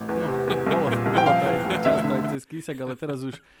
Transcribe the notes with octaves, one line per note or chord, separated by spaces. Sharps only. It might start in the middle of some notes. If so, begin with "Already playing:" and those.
Already playing: A1
E2
C3
E2
C2
A#2
C2
G5
F3 F5
E2
F1
D2 E5
D3